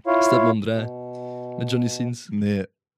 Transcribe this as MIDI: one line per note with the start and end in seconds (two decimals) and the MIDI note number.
0.07 0.51 64
0.07 0.51 65
0.07 0.51 73
0.07 0.51 77
0.72 2.08 47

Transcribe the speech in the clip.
Stepmom 3. Met Johnny Sins. Nee.